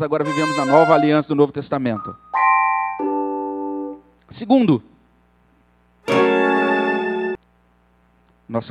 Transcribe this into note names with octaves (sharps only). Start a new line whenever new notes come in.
C5
F5
D#6
G5 A5 C6 A#6 B6 D7
D4 G4 B4 A5
F#3 G#3 A3 C#4 A#4 C#5 A5